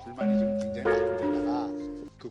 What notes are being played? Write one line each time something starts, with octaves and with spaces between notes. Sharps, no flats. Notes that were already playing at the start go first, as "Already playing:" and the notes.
G#3 C#5
F4 F#4 A4 A#4 C#5
D4